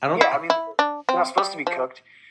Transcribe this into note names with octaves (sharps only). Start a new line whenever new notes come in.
E4
E4
D4
C4
G3
F3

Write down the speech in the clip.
I don't- Yeah, I mean, they're not supposed to be cooked.